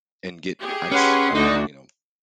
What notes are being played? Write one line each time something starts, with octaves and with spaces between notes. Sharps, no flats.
G4 G#4
C#4 B4 F#5 C6
D2 D3 D4 D#4 F#4